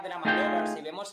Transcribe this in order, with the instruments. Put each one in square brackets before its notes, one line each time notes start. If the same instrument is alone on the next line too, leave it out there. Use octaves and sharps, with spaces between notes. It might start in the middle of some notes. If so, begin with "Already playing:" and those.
[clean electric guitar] A3 D#4 F4 G#4 F5 G5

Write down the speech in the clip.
drama lovers y vemos